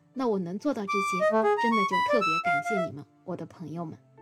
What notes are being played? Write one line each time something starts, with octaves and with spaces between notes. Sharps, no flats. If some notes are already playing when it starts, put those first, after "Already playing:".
D6
D#5
A3
G#4
A#5
C#6
B5
D5
E6
F5
F5
E5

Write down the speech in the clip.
那我能做到这些，真的就特别感谢你们，我的朋友们。